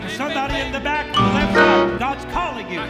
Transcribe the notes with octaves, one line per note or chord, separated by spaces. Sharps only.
A#2 G3 G#3 D6 F#7
C#4 D#4 F4 A#4 F#6 G6 A#6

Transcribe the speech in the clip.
There's somebody in the back on the left side. God's calling you.